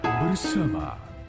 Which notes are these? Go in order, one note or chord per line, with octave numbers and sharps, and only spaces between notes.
E4 G#4 E5 F#5 G#5 A5
D#4